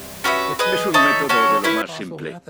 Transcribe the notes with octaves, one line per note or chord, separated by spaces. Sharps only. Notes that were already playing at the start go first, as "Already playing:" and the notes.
C#4 F#4 B4 E5
G#4 B4 D#5
D#4 A4 C#5 E5
C#4 F#4 A4 C#5
C#4 E4 B4